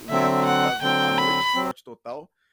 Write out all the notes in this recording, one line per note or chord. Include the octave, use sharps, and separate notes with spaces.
D3 F#3 C4 E5
F#5
D3 F#3 C4 G5
B5
F#3 C4